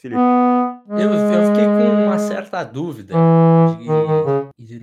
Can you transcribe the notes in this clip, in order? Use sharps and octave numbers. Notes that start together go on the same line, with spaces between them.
B3
G#3
E3
D#3
D#3
C#3